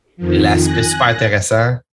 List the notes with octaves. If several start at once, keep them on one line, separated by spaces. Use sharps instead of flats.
F2 D#3 F3
G#5 F#6 A#6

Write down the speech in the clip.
l'aspect super intéressant